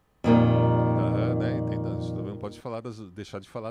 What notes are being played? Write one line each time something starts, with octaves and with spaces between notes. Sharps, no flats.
F2 A#2 D#3 G3